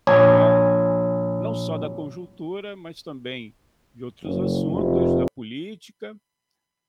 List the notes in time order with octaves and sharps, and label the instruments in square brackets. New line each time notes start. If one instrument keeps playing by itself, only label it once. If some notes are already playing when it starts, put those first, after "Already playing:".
[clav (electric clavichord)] A#1 G#5 [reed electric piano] C#5
[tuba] F#1
F1